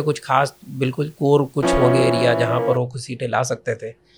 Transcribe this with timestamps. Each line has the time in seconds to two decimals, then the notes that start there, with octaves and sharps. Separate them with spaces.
1.63 E3 F3 C#4
2.58 A#3